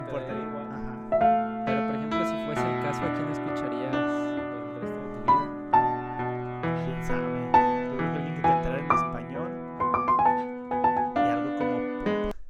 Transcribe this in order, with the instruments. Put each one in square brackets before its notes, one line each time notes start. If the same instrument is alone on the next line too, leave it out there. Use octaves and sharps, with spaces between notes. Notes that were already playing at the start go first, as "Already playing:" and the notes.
Already playing: [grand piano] B2 E4
A3
A3
[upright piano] E5
[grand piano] A3 [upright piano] F5
[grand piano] A3
E4
B2
D4
D4
D4
D4
G#3
[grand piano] D4 [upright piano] B5
[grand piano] B2 [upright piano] A5
[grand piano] B2
E3
B3
[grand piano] B3 [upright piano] A5
[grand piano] E3
[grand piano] E3 [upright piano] G#5
[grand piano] E3 [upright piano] D6
[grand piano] B3
[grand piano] B3 [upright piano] C6
[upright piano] D6
C6
G#5
[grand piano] B3 [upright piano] A5
[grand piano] B3 [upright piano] G#5
[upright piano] A5
G#5
[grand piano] D4 [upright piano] F5
[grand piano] B3
G#3